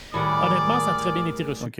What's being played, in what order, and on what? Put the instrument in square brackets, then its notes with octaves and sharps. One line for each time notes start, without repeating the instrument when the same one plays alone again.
[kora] A2 G3 F#5 [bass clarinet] D#3 [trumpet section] G#4 D5 [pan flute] A#4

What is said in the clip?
Honnêtement, ça a très bien été reçu.